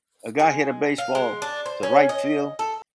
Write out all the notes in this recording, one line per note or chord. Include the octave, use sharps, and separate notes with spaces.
G#3
F5
G#3
D4
C5
C#4
D#5
A4